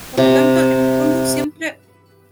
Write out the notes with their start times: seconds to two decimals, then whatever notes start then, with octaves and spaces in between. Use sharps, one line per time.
0.17 C3